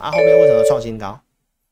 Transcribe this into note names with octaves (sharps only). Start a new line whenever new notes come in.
A4 C#5 D5